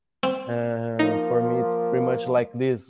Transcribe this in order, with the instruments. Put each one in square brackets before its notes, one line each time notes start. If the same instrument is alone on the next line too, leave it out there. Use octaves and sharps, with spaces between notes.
[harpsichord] C4
[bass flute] F3 [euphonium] A#3 [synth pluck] D#4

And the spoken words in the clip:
And for me, it's pretty much like this.